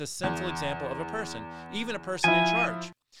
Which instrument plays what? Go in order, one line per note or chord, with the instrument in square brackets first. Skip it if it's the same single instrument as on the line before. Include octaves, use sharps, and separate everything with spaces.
[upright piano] E2
[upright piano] F3 E4 [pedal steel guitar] G#5